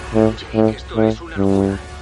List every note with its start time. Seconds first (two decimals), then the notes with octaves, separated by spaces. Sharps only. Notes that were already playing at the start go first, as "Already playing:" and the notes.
0.14 A2
0.54 A2
0.96 A2
1.37 G2